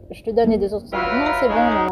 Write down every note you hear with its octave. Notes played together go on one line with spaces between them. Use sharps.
F#3 E4 F4 B4
C#3 G#3 D#4